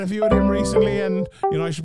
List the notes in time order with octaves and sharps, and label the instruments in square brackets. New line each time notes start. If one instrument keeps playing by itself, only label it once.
[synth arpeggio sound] E5
C2 C3 G3 B4 D5
A4 C5
G4